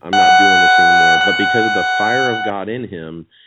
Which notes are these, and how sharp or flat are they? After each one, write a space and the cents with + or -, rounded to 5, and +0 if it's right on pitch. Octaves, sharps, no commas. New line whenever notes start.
F#5 +5
F#5 +5